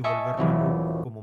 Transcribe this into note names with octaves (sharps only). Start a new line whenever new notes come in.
D#5 E5 G#5 A5 C#6
D#1 E3 F#3 C4